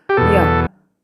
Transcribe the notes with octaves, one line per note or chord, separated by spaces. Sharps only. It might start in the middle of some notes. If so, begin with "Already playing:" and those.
G4
E2 B2 A4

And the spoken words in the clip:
いや、